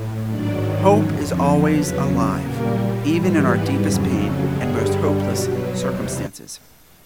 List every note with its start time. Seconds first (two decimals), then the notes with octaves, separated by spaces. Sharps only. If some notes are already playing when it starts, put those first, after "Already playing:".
Already playing: A2
0.28 G#2 D#3 F#3 D4 D5
0.98 F2 D3 F3 C#4 C#5
1.32 C4 C5
1.68 E2 C#3 F#3 B3 B4
2.37 A#2 G3 A#3 A#4
3.06 G#2 E3 G3
3.42 B3 B4
3.77 F2 C#3 F#3
4.11 A3 A4
4.46 G2 D3 G3 G#3 G#4
5.16 B2 F#3 G3 G4
5.50 B3 B4
5.86 E2 C3 E3 G3 C4 C5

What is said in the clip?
Hope is always alive, even in our deepest pain and most hopeless circumstances.